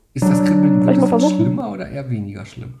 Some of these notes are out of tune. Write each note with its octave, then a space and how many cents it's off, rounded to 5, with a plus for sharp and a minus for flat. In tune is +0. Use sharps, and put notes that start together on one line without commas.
F#3 +15 D4 +10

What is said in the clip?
Ist das Kribbeln Soll ich wird mal das jetzt versuchen? schlimmer oder eher weniger schlimm?